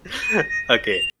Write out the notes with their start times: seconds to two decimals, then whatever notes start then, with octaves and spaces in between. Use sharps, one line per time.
0.22 D#7
0.38 A#6
0.90 F7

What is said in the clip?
Okay.